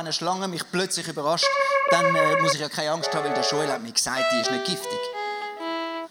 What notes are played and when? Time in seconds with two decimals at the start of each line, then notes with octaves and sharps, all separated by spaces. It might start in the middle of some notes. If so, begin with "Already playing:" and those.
1.43 C#5
1.88 C#5
3.02 G#4 A4 C#5 D5 E5 F#5
4.16 E5
4.45 G4
4.82 B4
5.14 G#4
5.59 E4